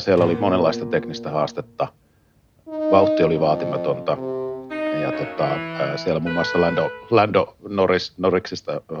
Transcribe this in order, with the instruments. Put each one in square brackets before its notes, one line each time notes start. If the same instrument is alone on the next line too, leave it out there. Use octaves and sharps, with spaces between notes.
[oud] A#2 B3
[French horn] D#4
F2
C3
[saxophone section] D#4
F#2 A#2 A3 A4 C#5
E3
A3 B4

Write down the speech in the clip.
Siellä oli monenlaista teknistä haastetta. Vauhti oli vaatimatonta– ja tota, siellä muun muassa Lando, Lando Norris, Norriksista